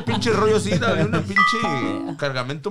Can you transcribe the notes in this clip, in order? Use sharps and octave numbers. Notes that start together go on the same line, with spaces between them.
G2 B2
D6 D#6 B6
A#3 E5 G#5
C#4 E4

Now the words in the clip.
pinche rollo sí, dale una pinche cargamento